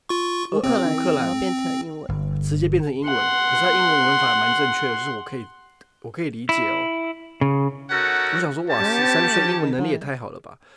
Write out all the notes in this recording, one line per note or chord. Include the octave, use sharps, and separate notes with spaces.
F4 C#6
C4
G1
F#5 C6
E4
C#3
C#4 D#4 F#4 A4 A#4 F#5
C#4 G4 A5